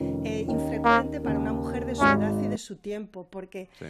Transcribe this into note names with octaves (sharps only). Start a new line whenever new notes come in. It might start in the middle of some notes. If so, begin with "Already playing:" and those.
Already playing: F1 F2 D#3 C#4
D#2 D#3 C#4
A#3
D#2 C#3 A#3
G#1 G#2 G#3 C#4 D#4